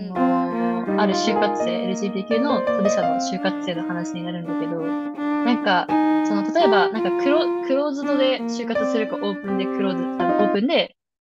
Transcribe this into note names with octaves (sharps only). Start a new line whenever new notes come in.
C4 F4
A#3
G3 D#4
F4
G#3 A#4
G#4
A#3 D#5
A#3 D5
C5
A#3 D5
D#5
C4 F5
D4
D#4
D4
D4
D4
D#4 G#5
G4 A#5
F4
D4
A#3
C4 D5
D4
C4 G4
F4
D#4
F4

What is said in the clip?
の、ある就活生、LGBTQ の当事者の就活生の話になるんだけど、なんか、その、例えば、なんかクロ、クローズドで就活するか、オープンでクローズ、あの、オープンで、